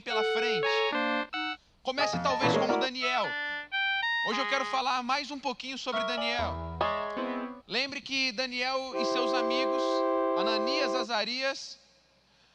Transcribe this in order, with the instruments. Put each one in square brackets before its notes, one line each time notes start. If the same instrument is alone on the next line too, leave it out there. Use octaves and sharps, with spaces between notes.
[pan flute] A4 [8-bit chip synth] F#5
[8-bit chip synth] C#5 G#5 A#5
[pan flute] A#3 [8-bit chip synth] D4 C5
[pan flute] D#4 [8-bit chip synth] F#5 E6
[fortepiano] D#5 G#5 D#6
F2
D#5 A5
A#2 E3 B3 C#4 A5 B5
G#3 A#3 A4 C#5 D#5
E4 F#4 A#4 D5
[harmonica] E5
D4
G5
A#5
G#3
[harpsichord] A#4 E5 [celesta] C#6
[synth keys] D5 [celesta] G#5 F#7
[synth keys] E2 [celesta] B5
[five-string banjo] G#3 [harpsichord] C#5 D5 [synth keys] E5 A#5 [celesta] C#6 G#6 C7
[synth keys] B3 C4 E4
[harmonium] E4 G4 C5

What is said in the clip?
pela frente? Comece talvez como Daniel. Hoje eu quero falar mais um pouquinho sobre Daniel. Lembre que Daniel e seus amigos, Ananias, Azarias,